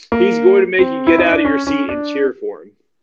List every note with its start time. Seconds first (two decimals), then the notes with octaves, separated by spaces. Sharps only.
0.12 A#3
0.79 C4
1.07 E4
1.18 D#4
1.31 D4
1.45 C#4
1.67 C#4
1.89 D4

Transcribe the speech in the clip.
he's going to make you get out of your seat and cheer for him.